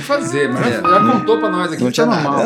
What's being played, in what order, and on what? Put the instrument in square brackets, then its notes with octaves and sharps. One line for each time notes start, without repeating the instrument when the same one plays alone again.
[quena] E4
F4
F#4
E4
[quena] D#4 [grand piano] D#6
[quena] D#4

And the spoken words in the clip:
fazer, mas já, já contou pra nós aqui Não que tá tinha nada, normal.